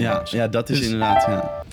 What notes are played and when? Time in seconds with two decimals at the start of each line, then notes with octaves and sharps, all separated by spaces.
0.09 D5
1.02 A5
1.09 G5
1.16 E5
1.24 D5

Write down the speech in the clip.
ja, ja, dat is Dus- inderdaad, ja.